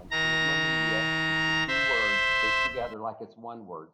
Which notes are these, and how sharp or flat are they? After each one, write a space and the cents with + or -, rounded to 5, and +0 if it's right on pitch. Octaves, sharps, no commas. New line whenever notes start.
D#3 +45 A#5 +0
C5 +0 E5 +0